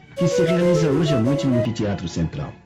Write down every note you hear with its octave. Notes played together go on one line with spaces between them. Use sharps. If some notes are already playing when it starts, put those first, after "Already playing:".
C#5
B4
E5
C5
A4
F#4
E5
C#5
E4
D#5